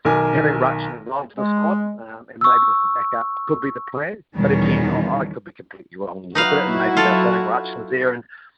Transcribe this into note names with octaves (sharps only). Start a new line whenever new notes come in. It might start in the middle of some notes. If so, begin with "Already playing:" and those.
B1 D#3 A#4 G#5 D6
G#3
C#6 E6
E2 B2 D#3 G3 C#4
F#3 D#4 E4 F#4 B4 F5
F4 A4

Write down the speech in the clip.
having Rachin involved in the squad um, and maybe as the backup could be the plan. But again, I, I could be completely wrong when you look at it, and maybe they're saying Rachin's there and